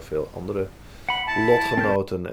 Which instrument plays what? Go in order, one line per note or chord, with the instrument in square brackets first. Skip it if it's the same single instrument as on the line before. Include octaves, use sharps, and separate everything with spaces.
[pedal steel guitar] F#5 B5
[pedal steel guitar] E4 [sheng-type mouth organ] A5
[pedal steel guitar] C4 A#4 G6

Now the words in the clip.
veel andere lotgenoten.